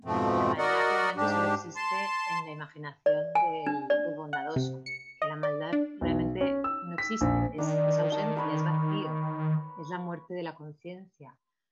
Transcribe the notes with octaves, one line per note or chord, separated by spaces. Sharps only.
F2 G#2 B2 F3 A3 C4
F#4 A#4 D5 D#5 F#5
G#2 D4 G4
A5 C6
D5
G#5
D4
D5
F#5
C3
C#7
D#5
D5
D4
B1
C#4
E6
B6
A#1
D#3 D4 A#5
A5
A#4 B4 C#5